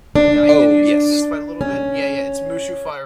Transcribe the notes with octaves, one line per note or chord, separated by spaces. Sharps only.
D4
C#4